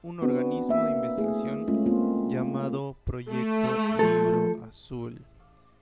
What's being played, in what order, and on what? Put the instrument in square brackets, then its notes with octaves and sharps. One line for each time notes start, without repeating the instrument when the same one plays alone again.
[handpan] B3 C4 D4 F#4
A#3 E5
A3 E4 G#4
G#3 A3 C#4 F4
A#3 C4 F4
[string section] A3
[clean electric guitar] F3 A4